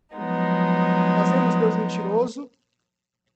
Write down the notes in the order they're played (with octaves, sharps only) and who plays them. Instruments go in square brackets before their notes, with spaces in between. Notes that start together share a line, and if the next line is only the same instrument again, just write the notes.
[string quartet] F3 F#3 G#3 B3 D#4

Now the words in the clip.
fazemos Deus mentiroso.